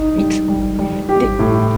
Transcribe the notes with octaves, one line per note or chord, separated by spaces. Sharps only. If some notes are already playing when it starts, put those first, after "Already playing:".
Already playing: D#4
G3
G3
G3
G4
A2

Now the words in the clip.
3つ。で、